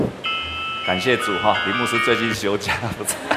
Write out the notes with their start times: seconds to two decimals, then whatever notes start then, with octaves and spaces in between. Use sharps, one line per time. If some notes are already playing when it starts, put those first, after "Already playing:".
0.24 E6 C7 D#7 E7 F#7 G7
0.84 C#7 F#7
1.20 D#6 F#6
1.54 F6 F#6 G#6 C7 F7 G7
1.73 D6 D#6 G6 D7
1.94 D6 D#6 F6 A#6 C#7 D7